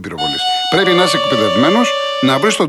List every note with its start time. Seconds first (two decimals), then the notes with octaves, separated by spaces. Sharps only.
0.18 F#5
0.82 C#5 D5